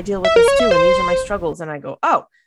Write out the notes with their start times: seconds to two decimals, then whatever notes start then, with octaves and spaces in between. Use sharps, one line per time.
0.25 E5
0.36 A#4
0.48 C#5
0.60 E5
0.71 C5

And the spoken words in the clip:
deal with this too and these are my struggles and I go, "Oh,